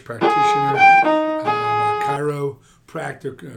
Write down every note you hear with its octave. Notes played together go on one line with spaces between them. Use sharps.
G#4
G5
D#4
G#4